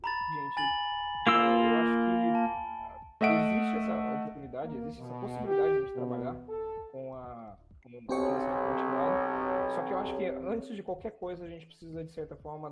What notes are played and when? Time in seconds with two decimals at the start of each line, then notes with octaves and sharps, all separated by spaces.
0.04 A#5 B5 A6
0.57 G#5 A6 F#7
1.27 A#3 F4 E6 D7 G7
2.35 A5
3.21 A3 D#5 E5 F#5 D7
4.63 A#3
4.99 B2
5.47 G4
5.96 B2
6.48 A4
8.09 B1 B2 C4 G4 C#5